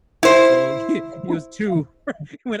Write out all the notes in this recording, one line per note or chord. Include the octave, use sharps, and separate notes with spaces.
E4 C5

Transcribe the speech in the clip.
So he, he was two when